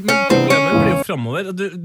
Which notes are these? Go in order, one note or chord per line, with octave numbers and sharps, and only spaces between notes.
C#4
C3 E3 G#3 B3 C4 D4
C#4
E1 E2 C#3 E3 G#3